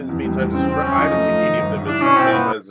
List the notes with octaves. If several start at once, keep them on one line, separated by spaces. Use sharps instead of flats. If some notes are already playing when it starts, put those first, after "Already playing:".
Already playing: F2
E2
G3
E2
C#3 C4
C#3 C4
F#2 C#4
F3 D#4
A3
F3
D#3
G1
G1
D4 E4
B2 C#4
C4 E4
A#2 B3